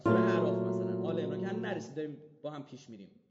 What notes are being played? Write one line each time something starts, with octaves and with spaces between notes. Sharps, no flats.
A#2 F#3 A3 F4